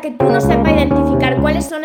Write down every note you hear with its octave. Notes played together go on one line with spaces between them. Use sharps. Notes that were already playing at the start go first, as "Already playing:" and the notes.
C#3 C4
A#3
C#2
A#3
D#2 C#4
D#2 C#4
C3
C#2